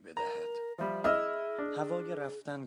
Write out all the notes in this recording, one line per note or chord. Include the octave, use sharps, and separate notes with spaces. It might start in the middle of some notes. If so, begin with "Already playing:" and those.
A#4 A#5
F3 G3 E5
E4 G#4 D#5 E6 F6
D4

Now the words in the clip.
بدهد. هوای رفتن